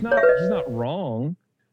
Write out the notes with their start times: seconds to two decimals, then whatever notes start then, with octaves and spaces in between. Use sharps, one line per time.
0.11 C#5
0.17 E5
0.23 B4
0.29 D#5